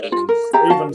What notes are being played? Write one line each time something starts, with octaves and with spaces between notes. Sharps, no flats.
F4
A#4
G4 G#4 E5 A#5
F#4 F5 A5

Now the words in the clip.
to lose. Even